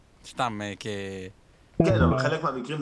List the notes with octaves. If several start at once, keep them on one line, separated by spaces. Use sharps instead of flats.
E3
A2
E2
C3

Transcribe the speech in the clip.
סתם כ... כן, אבל חלק מהמקרים